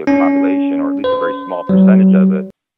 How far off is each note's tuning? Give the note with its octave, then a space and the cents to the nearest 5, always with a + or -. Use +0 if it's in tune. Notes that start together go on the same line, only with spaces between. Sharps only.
C#4 +20
C5 -40
F#3 +45